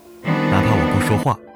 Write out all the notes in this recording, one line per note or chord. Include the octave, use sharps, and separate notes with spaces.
D#3 E3 G3 B3 C4 D4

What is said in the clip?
哪怕我不说话。